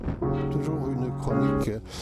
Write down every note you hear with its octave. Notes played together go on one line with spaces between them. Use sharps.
D#2 C#3 F#3
D#2 C#3 G#3 C#4 G#4